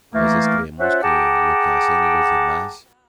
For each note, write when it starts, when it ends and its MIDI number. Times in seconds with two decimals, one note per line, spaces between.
0.14 0.59 52
0.14 0.59 57
0.14 0.59 58
0.80 1.02 61
0.80 1.02 65
0.80 1.02 72
0.80 1.02 76
0.80 1.02 78
1.04 2.74 68
1.04 2.74 78
1.04 2.74 79
1.04 2.74 81
1.04 2.74 82
1.04 2.74 86